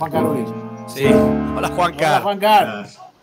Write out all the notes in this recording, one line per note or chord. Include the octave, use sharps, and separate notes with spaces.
A#2 F3 A3 D#4
D2 D3 A3 C4 D#4